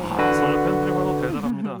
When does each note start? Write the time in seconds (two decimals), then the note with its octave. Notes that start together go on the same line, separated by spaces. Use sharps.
0.18 D3 F#4 B4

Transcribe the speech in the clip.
아, 소녀 팬들의 환호 대단합니다.